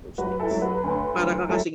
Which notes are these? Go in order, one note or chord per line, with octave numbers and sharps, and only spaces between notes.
F#3 F#4 B4
E4 A4
F#3
F#4 B4
D2
F#3
F#3 E4 A4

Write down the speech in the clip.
those things. Para ka kasing